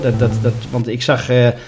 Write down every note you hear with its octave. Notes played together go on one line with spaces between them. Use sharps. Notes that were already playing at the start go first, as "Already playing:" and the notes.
A2
G#2
A2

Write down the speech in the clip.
Dat, dat, dat, want ik zag eh